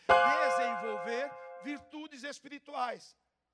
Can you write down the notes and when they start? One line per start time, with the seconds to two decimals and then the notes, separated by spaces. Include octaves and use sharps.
0.09 C5 F5 G#5 D6 F#6